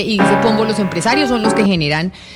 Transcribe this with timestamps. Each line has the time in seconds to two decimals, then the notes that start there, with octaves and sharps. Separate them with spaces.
0.19 C#2 C#3 G3 C#4 G4
1.12 G4
1.44 D3 F#3 A3 C#4 G4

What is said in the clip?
y dice Pombo, los empresarios son los que generan